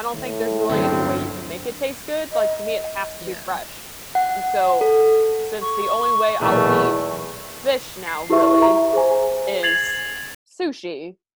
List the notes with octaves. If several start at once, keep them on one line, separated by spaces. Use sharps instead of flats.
A2 D#3 E4
D1 G2 D3 F#3 C4 C#4
D#5
F#5
A4
C#6
B1 E2 A#2 A3 C#6
C7
E4 G4 G#4 B4 E5 C#6
E5 A#5
G#4 C5 G#5
G#6 A6 C7 F7 F#7